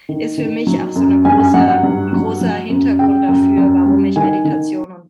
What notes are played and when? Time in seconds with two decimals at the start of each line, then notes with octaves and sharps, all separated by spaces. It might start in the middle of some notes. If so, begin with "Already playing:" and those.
0.09 D#3
0.38 D#3
0.67 F#3
0.96 F#2
1.25 G2 G#5
1.40 G#5
1.54 F#3 F#5
1.68 F#5
1.83 G2
2.13 F#3
2.41 F#3
2.70 F#2
2.99 C#3 G5
3.29 F#2
3.58 F#2
3.86 G3
4.16 D#3 G#5
4.45 D#3